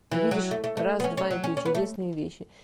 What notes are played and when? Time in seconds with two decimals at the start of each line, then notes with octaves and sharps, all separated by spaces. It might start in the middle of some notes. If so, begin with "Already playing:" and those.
0.12 E3
0.31 F#3
0.51 A3
0.64 A3
0.77 A3
1.00 B3
1.04 C#4
1.17 C#4
1.31 F#3
1.44 C#4
1.57 C#4
1.66 B3
1.75 A3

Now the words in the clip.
И видишь раз, два и три чудесные вещи.